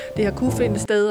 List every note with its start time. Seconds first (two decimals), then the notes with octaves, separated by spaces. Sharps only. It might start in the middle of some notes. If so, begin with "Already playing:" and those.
Already playing: C5 D5
0.16 C#2 B2
0.46 A#1 A2 E3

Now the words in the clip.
det her kunne finde sted,